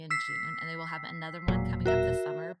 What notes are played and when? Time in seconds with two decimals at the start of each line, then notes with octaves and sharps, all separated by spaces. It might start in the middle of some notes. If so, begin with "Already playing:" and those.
0.10 E6 B6 C7
1.48 E1 A#2 F#3
1.86 F#4 A#4 E5